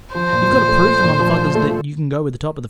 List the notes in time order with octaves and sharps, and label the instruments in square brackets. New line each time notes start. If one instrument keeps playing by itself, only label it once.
[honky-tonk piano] F3 [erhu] C5
[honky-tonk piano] A#2
A#2
A3
A3
A#2
F3
F3
A3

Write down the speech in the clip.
You've got to prove to motherfuckers that you can go with the top of the